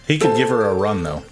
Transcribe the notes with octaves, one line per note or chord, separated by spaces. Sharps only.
A4 C5 A5